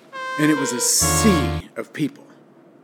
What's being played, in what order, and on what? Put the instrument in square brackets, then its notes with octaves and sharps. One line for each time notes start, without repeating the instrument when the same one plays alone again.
[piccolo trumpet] C5
[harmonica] A#4 B4
[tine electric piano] E2 D#3 [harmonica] D3 F4 [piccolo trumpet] C#5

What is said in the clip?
And it was a sea of people.